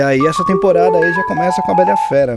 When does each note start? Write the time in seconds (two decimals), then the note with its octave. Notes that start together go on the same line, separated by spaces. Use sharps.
0.20 D6
0.36 C#6
0.51 G4
0.73 A4
0.87 A5
1.02 G#6
1.16 B5
1.37 F#5
1.50 A5
1.72 G#5
1.87 A5